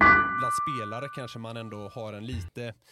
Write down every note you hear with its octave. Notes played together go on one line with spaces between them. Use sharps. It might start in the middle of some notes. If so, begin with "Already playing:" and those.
D6 F#6 B6